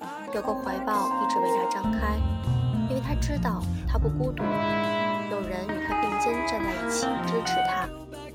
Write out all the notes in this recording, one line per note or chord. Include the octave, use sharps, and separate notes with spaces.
A5
C#5
C4
F5
C5
A#5
A#4
A3
C#2
F2
B2
A3
B2
A#1
F3
F2
B1
D3
G#2 E4
D#4
G#4
G#4
E4
E4
A#3
C4
F3
F#5
C#5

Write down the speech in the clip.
有个怀抱一直为他张开，因为他知道他不孤独，有人与他并肩站在一起支持他，